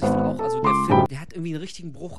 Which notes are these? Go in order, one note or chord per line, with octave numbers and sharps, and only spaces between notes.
G#1 B3
A4
C#2 C6 D6
D1 F#2 G3 G5 B5